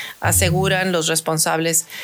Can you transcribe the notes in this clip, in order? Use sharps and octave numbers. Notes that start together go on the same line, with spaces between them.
G#2
F2
D#3